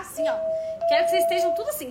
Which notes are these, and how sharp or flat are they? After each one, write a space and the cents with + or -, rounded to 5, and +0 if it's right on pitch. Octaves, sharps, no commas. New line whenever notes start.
E5 -40
E5 +35